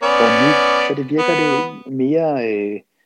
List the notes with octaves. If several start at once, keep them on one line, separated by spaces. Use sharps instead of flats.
B3 C#4 D5
B3